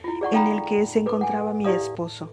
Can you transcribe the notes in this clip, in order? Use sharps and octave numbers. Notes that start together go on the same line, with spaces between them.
E4 F4
G#4 D5 F#5 C#6
D#4 A4 F5 G5 A#5 B5
A4 B4 D6
F#5 G#5
E4 G4 D5 F5 D#6